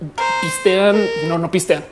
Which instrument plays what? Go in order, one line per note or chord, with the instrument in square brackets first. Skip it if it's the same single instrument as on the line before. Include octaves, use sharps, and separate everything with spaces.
[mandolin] A#4 [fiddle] C5
[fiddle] A#4